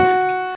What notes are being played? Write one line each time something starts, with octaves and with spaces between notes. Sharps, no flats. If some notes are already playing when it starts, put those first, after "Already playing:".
Already playing: F#4